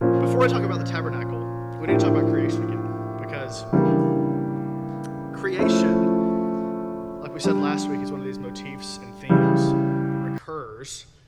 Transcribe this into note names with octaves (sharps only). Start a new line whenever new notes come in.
A#2 F3 C#4
A2 F3 A#3 D4 G4
C#3 E3 G3 A#3 D4
F3 A3 C#4 E4
G3 D4 G4
C#3 E3 G3